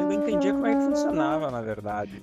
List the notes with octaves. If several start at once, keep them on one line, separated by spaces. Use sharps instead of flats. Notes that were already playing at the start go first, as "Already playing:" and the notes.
Already playing: D4
D4
C#4
C#4
D4
D#4